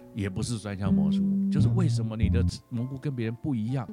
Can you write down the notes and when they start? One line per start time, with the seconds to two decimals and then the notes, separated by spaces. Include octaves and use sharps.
0.86 G3
1.59 A#2
2.22 F2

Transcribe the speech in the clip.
也不是酸香蘑菇，就是为什么你的蘑菇跟别人不一样？